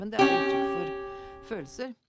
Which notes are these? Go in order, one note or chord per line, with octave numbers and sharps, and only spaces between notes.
C#4 G4